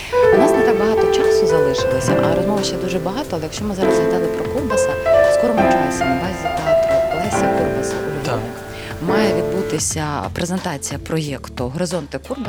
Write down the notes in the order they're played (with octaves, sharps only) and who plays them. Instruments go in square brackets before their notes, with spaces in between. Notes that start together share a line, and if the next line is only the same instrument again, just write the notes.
[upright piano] B4
A4
F3 A3 E4 G4
A4
A4
G4
A4
B4
C5
C3 E3 G3 D4 C5
F3 A3 C4 E4
C5
E5
D5
F3 C4 E4 G5
F5
F5
E5
E5
F5
A2 G3 C4 G5
A2 F3 A3 D4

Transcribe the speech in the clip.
У нас не так багато часу залишилося, а розмови ще дуже багато. Але якщо ми зараз згадали про Курбаса, в скорому часі на базі театру Леся Курбаса у Львові так. має відбутися презентація проєкту Горизонти Курбаса.